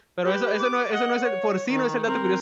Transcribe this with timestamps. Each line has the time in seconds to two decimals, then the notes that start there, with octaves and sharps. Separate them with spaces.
0.24 G4 B4
0.60 D6
0.92 D#5 F#5
1.23 C#5
1.69 D#3
2.07 C4 A#4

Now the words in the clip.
Pero eso, eso, no, eso no es el- por sí no es el dato curioso,